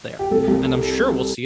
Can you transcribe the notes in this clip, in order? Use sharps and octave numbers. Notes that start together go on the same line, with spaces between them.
G4
C2 A4
C2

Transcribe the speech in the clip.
there. And I'm sure we'll see